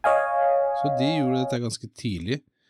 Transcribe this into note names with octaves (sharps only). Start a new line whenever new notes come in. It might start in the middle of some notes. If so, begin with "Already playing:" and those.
C#5 D#5 F5 G#5